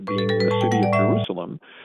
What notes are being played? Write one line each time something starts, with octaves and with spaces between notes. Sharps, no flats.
A2 B4
A4
G3 A4
B4
A2 A5
G5
G3 F#5
D5
A2 E5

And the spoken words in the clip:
being the city of Jerusalem,